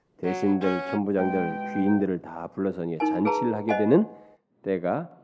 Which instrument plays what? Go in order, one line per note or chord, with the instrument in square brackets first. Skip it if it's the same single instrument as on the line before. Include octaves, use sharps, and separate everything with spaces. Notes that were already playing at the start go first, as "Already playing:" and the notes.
[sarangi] F#3
C#4
[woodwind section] B2 G#3 G5
[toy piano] D#4 A#4 G#5
G#4 B4 A5 A#5
C5 D#5 F#5 G#5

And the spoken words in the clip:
대신들, 천부장들, 귀인들을 다 불러서 잔치를 하게 되는 때가